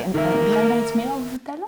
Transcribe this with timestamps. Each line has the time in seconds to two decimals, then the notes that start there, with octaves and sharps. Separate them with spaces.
0.14 D#3 A#3 A#4 E5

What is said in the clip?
En, en, kan je daar iets meer over vertellen?